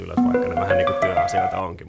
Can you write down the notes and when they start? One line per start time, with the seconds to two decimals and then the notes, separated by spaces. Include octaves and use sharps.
0.17 B3
0.34 B4
0.57 F5
0.70 C#5
0.87 D6
1.02 E5
1.17 F5
1.37 F#5